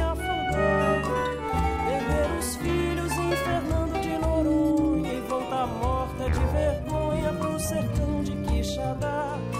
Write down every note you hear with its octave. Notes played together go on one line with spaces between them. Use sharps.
F#5
G3 D#5
B4
A4
A#3
G#3
B3
D3
A5
C#5
C3
G4
D#4
A#1
D#2
G1 C2 F#2 F3
F#2 F#3 G#3
A2 A#3
G2
C3